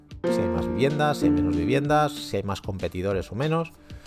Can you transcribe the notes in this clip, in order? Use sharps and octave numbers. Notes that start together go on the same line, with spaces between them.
F3 A#3
D3